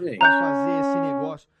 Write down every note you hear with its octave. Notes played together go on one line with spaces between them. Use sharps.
C#4 A#5 F#6 G6